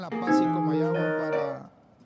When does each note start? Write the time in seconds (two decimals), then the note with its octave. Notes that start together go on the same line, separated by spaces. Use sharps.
0.12 A#3 G#4
0.27 C3 D#4 B4
0.44 E3
0.70 A#4
0.94 D#3 C#5 D#5 A6
1.33 C#4 D5